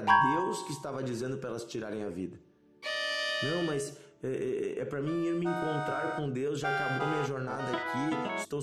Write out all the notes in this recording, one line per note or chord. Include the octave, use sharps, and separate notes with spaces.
G5 A#5 B5 C#6 G6 G#6
D5 D#5
D5
D#4 F#5
G4 F5 G5
G4 G#4 B4 F5
A2 B3 A4
D#5 F#5 A#5
E4 B4
F#5 G#5
B3 A4 F5
F#3 G#3 E4 C#5